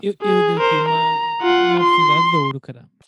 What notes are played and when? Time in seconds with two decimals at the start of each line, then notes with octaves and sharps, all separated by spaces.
0.22 G#4
0.60 A#4 C5
0.89 A#5
1.42 F4 F#5
1.80 C6